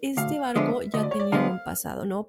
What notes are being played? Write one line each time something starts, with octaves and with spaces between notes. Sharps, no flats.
D2 F5
D3 F3 G#3 B3 E5
D2 D#5
D5
C#5
D5
D3 F3 G#3 B3 F5